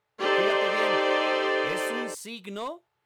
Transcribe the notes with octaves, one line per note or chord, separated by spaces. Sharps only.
D#4 G4 A4 C5 D5